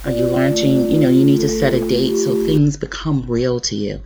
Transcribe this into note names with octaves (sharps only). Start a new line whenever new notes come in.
F4 D5
F4
A3
F4
F4
A3
A3 A4
F4
A3
F4 G4
A3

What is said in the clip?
Are you launching? You know, you need to set a date so things become real to you.